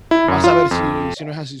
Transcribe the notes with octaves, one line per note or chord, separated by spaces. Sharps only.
E4
F#2
F4
F2